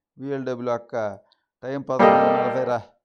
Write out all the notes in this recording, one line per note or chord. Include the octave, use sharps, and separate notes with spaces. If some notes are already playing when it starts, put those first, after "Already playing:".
G3 A#3 G4 A4 D#5